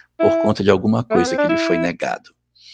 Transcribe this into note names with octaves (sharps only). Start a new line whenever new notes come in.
E4
A3
B3
C4
D4
E4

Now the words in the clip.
por conta de alguma coisa que lhe foi negado.